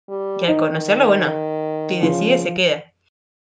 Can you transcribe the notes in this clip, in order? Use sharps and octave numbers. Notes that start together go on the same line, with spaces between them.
G3
D#3 D#4
C#3 F3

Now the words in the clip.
y al conocerlo, bueno, si decide, se queda.